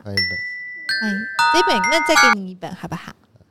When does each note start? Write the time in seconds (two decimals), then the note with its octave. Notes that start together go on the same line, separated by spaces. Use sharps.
0.17 B6
0.89 G6 A6
1.39 A#5 D#6 F#6
1.84 C7
2.15 G#5 D6 F6 F#6 G#6 C#7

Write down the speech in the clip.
换一本，欢迎这本，那再给你一本好不好？